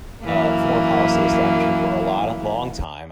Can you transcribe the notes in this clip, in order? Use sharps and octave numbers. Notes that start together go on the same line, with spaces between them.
F#2 E3 A#3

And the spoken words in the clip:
uh, foreign policy establishment for a lot, long time.